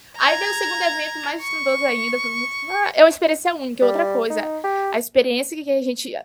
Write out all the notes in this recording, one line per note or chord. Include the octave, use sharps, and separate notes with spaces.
A#5 G#6
C#6
G3
D#4
G4